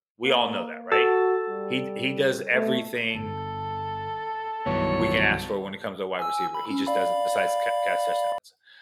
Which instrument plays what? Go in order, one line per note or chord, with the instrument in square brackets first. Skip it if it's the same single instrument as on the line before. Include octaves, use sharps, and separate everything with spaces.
[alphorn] A#3
[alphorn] F#4 [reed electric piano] A4 E6 A6
[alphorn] G3
A3
[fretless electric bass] G1 [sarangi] A4
[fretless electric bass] C2 G2 D#3 [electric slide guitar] E3 F#3 B3 [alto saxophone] C#5
[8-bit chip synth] G#5 E6
B5
C#4
D5 F5 B5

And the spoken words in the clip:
We all know that, right? He he does everything we can ask for when it comes to a wide receiver. He just doesn't besides catch touchdowns,